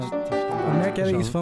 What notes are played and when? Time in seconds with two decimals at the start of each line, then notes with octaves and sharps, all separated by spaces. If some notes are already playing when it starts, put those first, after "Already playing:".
Already playing: F#3 G4
0.12 D4
0.32 D4 G4
0.51 E3
0.58 F#4
0.71 A2 D4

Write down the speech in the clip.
st- standaard merk jij er iets van?